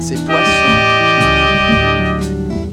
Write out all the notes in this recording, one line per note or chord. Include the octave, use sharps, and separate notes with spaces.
G4 D5 D#5